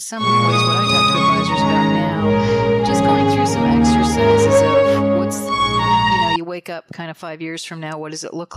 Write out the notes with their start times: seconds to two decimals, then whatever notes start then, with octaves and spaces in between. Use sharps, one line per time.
0.19 A#2 F3 G#3 C#6
0.52 D#6
0.85 F2 C#3 G#3 C#4 D#6
1.18 C#6
1.51 G#1 G#2 D#3 G#3 C#4 A#5
2.17 A#1 G#2 G#3 C#4 A#4
2.84 G#1 G#2 F3 C#4 G#4
3.49 D#2 C#3 A#3 D#4 A#4
3.83 G#4
4.15 G#2 G#3 C#4 A#4
4.49 C#5
4.82 G#2 G#3 C#4
5.48 A#1 G#2 G#3 C#6
5.81 A#5